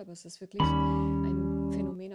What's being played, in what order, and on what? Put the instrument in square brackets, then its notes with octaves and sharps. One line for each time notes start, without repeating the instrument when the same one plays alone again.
[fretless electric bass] D#2 D#3 [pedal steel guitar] G3 C#4 B5